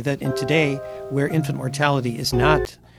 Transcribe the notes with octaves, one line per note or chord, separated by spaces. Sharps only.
G4 C5 E5 G5
D#5
C#3 F5
A1 F#4 G#4 C5 F#5 A6